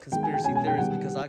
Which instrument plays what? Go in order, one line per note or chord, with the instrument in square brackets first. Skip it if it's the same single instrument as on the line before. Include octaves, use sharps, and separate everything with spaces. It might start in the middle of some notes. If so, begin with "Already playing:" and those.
[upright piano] D#3 G#3 B3 G5
G#5
G5
B2 G#3 C#4 G#5
G#5
G5
D#3 G3 B3 F#5